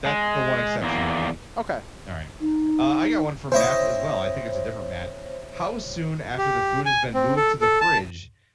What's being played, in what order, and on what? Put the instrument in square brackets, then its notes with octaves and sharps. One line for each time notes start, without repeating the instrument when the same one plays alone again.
[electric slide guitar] G#3
E2 A#3
[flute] D#4
[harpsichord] C4 E4 D#5 [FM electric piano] C5 C#5
[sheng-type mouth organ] G4
G#5
C4
A4
A4
A5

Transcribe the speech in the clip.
That's the one exception I'll make. Okay. All right. Uh, I got one from Matt as well. I think it's a different Matt. How soon after the food has been moved to the fridge